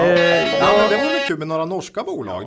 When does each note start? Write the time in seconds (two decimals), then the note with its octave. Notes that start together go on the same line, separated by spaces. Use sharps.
0.10 C#5
0.17 C#4
0.32 E5
0.46 C#4
0.53 C#5
0.75 C#5
0.97 C#5